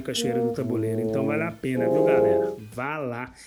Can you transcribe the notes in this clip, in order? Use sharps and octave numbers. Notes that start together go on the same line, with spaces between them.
A#3
A2
C#3 F3 G3 E4 G#4 C5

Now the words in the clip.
Cachoeira do Tabuleiro. Então vale a pena, viu, galera? Vá lá.